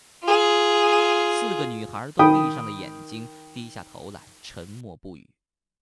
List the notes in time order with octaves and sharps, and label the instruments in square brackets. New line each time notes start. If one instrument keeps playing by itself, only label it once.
[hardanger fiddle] F4 G#4
[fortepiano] D#3 G5 B5 D#6